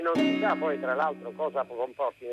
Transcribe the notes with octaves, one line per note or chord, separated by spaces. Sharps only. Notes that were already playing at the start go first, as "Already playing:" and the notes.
F#3 B3 C#4 D#4